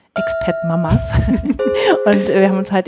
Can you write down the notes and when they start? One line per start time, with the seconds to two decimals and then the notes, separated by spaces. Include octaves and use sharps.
0.16 E5 F6
1.59 G#4 C5